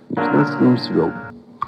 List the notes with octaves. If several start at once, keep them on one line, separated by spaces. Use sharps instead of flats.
A#2 F#3 A#3 D4